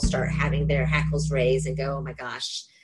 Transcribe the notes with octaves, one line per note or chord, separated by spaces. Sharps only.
B1 D#3